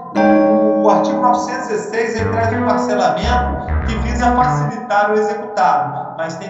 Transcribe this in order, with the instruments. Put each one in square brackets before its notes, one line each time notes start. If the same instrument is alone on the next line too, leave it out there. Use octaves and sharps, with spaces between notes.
[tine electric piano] G#3 D#4 C#5 G5
[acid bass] G2
B3
C#2
D#2
C2
B3
D3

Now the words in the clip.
o, o artigo 916 ele traz um parcelamento que visa facilitar o executado, mas tem